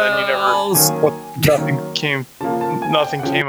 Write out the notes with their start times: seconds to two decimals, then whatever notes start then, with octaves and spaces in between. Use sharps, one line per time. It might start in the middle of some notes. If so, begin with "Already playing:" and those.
0.12 D5
0.34 G5
0.47 G#5
0.54 A5
0.74 D#3 F#3 A#3 G#5
1.57 D#3 F#3 A#3
2.41 C#3 F3 A#3 A5
2.61 A5
2.82 G#5
3.02 G5
3.19 F#5
3.23 C#3 F3 G5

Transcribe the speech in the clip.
then you never well, nothing came nothing came